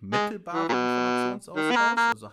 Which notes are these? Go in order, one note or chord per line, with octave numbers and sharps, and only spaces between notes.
G#3
E3
A#2
B2
D#3
B3
A#3
A#3